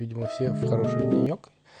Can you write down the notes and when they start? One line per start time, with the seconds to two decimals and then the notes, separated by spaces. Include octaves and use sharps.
0.22 D#5 E5
0.45 D3 G#3
0.62 B2 F#4 A4
0.83 A#3 G#4 D#5
0.98 C4 G4 A4 D5
1.11 G3 A#3 C4 E4 F#4 B4